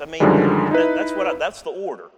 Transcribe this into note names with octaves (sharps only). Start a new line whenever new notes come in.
F#2 D3 D#3 F3 G3 G#3
D#4 E4 B4